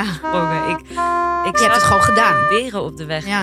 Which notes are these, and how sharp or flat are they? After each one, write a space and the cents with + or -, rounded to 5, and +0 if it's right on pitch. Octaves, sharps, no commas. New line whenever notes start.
D#4 +30
F4 -10
D5 +30